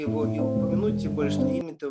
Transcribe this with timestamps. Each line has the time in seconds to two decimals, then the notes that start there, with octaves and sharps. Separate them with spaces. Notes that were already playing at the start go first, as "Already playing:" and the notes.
0.06 A2
0.23 A2
0.39 C4
0.55 E1
0.71 E1
0.88 E1
1.06 G1
1.21 G1
1.38 C4